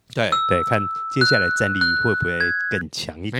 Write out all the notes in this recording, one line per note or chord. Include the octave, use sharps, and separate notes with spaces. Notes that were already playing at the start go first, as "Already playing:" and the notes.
E6
F#6
F#6
G#6